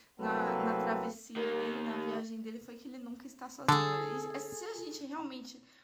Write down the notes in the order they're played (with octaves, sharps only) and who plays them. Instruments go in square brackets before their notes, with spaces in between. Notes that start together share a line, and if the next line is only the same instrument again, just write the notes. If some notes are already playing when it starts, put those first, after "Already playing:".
[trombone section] C2 F#3 A#3 C4 A4 B4
[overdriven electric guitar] D#3 A#3
[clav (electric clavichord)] D3 [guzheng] G#4 A4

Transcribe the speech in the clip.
na, na travessia dele, na viagem dele, foi que ele nunca está sozinho. E é, se a gente realmente